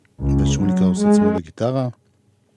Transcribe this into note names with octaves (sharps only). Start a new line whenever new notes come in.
C#2
F#3
G#3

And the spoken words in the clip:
ושמולי קראוס עצמו בגיטרה,